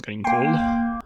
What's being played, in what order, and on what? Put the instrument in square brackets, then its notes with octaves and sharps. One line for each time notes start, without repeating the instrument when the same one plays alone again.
[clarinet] A#3 [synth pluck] G5 C6